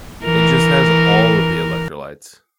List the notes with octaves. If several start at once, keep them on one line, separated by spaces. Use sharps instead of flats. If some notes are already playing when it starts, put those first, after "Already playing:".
E3 A#4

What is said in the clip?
It just has all of the electrolytes.